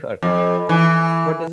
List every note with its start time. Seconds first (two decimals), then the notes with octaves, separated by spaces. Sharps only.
0.23 F2
0.69 E3